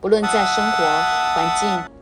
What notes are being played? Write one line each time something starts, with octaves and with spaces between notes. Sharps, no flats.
E5 F#5 A5 D#6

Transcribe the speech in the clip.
不论在生活环境、